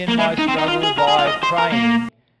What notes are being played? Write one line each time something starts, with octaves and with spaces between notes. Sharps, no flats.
A#3
G#3
D#4
C4
D#4
F4
G#4
A#4
G#4
F4
D#5
C5
A#4
A#3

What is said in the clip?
in my struggle by praying